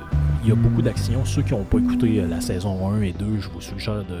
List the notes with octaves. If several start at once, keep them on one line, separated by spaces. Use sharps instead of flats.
D2
A#2
G1
B3